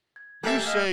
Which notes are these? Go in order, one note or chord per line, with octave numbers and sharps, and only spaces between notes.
G#6
A3 A#3 G4 A4 E5 G#5 G#6
D#5 F5